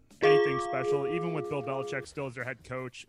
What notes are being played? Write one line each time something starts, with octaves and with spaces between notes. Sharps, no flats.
F4 G#4 F5 D6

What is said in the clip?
anything special, even with Bill Belichick still as their head coach.